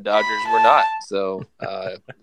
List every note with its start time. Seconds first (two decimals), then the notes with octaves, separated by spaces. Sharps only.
0.14 B5
0.48 A5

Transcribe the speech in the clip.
Dodgers were not. So uh,